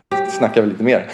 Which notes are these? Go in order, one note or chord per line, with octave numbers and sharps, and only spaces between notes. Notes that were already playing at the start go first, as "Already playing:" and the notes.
G4